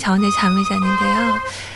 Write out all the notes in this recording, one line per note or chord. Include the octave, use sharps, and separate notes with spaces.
D#6
C5